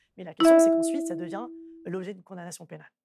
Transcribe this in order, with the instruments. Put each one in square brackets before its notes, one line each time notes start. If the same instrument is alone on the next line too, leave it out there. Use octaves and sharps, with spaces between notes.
[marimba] E4 E5